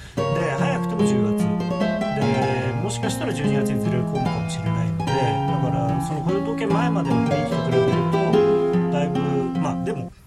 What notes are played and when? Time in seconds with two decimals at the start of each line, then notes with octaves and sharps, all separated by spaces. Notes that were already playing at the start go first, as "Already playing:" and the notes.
0.17 C#3 A#4 C#5
0.58 F3
0.99 G#3
1.39 F3
1.60 C5
1.70 C#5
1.80 G#3 C5 E5
2.01 E5 G5
2.21 A#2 F5 G#5
2.34 G5
2.42 F5 G#5
2.62 A#2
3.03 C4
3.44 G#3
3.85 E3
4.15 G5
4.25 E3 F5 G#5
4.66 E3
5.00 G#5
5.07 C#3 G5 A#5
5.48 E3
5.89 E3
6.29 C#4
6.70 E3 F5 G#5
7.05 A#5
7.10 A#3 F5 G#5
7.26 G5
7.31 C#5 F5
7.51 E3 C5 E5
7.71 E4 G4
7.88 E4
7.92 E3 F4
8.13 E4 G4
8.33 C4 F4 G#4
8.73 F3
9.15 C4
9.55 F3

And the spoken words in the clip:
で早くても10月。でもしかしたら12月にずれ込むかもしれないのでだからその雇用統計前までの雰囲気と比べると、うん、だいぶまあでも